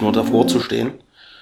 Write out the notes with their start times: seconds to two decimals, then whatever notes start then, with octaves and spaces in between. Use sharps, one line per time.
0.08 A#2 C#4
0.31 F3 C4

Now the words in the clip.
nur davor zu stehen